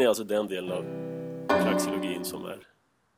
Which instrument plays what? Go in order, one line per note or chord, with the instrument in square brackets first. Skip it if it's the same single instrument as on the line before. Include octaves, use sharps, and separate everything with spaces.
[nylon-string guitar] C3 E3 G3
[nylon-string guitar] F2 F#3 [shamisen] C4 D4 E4